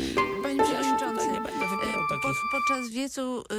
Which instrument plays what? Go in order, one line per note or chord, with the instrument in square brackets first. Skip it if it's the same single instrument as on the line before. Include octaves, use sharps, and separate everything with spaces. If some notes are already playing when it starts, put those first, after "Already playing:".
[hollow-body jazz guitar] G4 C6
[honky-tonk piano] A4
[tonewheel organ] D6